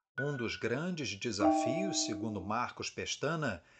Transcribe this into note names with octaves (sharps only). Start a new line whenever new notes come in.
F#6
D#4 D#5 E5 G5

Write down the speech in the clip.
Um dos grandes desafios, segundo Marcos Pestana,